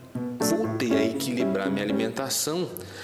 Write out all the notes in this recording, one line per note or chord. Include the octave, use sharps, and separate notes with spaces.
B2
F#3 A3 D4
A2
G3 C#4 E4
C#3
G3 C#4 E4
C#3
G3 C#4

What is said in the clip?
voltei a equilibrar minha alimentação